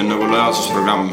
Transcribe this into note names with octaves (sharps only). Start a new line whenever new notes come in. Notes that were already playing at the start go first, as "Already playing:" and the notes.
Already playing: D3
A#4
G4
F3 A4
F3 A4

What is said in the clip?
on nagu lojaalsusprogramm,